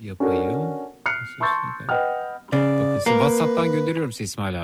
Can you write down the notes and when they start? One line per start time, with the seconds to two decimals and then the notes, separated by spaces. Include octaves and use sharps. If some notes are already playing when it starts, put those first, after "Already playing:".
0.20 C#4 D4 F#4 A4 A#4
1.06 F6 F#6 C7 C#7
1.40 A5 C6 C#6 E6 G6 A6
1.89 B4 D#5 F#5 G5 F6
2.53 C#3 D5
3.06 A#3 B4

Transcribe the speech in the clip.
yapayım. Nasıl üstüne kay- Bakın size WhatsApp'tan gönderiyorum size İsmail